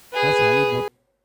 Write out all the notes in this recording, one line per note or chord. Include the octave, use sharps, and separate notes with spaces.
G#4 B4